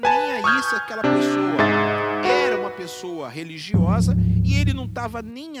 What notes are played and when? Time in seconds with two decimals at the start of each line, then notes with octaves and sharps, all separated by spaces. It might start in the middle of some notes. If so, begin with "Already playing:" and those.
0.03 B4 G#5 A5
0.44 C#6 D#6 F6 G6 G#6
1.04 C3 D4
1.59 G#2 G#4 E5 A6
2.25 F#4 B4
3.74 D1 G#2 F3 F#3